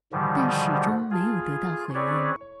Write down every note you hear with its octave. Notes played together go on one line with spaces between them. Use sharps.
G#2 B2 D3 D#3 F3 G3
F4 G#4
C4 C#4 G#4 B4 C#5 D5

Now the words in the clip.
但始终没有得到回音，